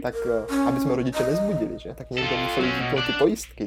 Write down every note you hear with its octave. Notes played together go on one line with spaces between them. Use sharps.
A#4
C#4
D#5
F4 A4
F#3 C#4
B2
D4 D5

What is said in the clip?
tak eh, aby jsme rodiče nezbudili, že? Tak někdo musel jít vypnout ty pojistky